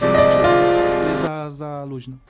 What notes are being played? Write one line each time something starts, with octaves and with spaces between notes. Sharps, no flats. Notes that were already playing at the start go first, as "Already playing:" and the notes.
Already playing: C2 C3 F3 G#3 D5
D#5
D5
F4